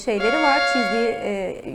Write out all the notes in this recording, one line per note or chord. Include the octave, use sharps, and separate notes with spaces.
C#5 F5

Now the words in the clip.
şeyleri var, çizdiği e,